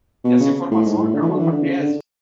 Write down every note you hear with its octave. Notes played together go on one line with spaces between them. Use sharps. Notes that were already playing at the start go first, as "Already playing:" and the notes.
B2
C#3
A2
G#2
G#2
A2
D3
E3
F#3
D3
E3
D3
C#3
D3